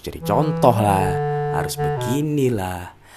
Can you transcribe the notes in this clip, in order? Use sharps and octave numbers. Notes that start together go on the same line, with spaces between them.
E3
G3
E3
D3
D3
B2